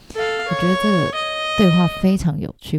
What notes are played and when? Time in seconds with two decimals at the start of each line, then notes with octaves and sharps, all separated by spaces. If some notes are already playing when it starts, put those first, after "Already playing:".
0.15 A4 F5
0.48 C#5
1.14 D#5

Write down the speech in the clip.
我觉得这个对话非常有趣。